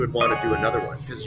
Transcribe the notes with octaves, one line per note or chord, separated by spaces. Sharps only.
G#4 C#5 D#5 F#5